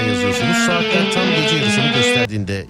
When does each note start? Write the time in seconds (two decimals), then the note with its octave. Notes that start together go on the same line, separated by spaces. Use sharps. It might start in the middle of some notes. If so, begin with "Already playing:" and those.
Already playing: B3
0.34 B3
0.40 A#3
0.70 A3
0.80 A3
0.91 G3
1.01 A3
1.16 B3
1.24 G#3
1.32 A3
1.42 A3
1.62 G#3
1.78 A#3
1.93 B3